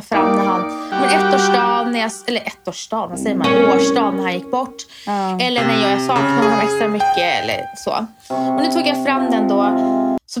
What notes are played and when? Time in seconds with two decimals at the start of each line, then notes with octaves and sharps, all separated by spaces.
0.13 A#3 D#4 D5 G5
0.92 G3 F#4 G4
3.13 C2
3.44 C#4 A#4
5.58 C3
6.16 C#3
6.42 G#4
7.00 G5
8.30 C3 C#6
9.12 C3 F3
9.63 G#3 F4 E5